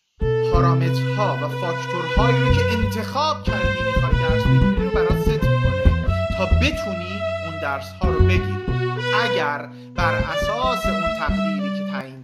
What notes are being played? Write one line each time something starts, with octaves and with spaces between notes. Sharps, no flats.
B2 A4
C3
B4
B4
C3
F#2
G2
A2 C5
G2
A2
B2
B2 B4
A2
C3
G3
F#3 A4
E3
E3
D3
B2 C5
F#2
E2
F#2 E5
F#2
E2
F#2 E5
E2 F#4
F#2
G2
B2 F#4
B4
A2 C5
D3
D5
D3
F#3 E5
G3
A3
G3 E5
D5